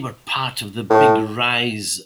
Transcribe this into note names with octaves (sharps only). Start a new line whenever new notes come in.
A2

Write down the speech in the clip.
were part of the big rise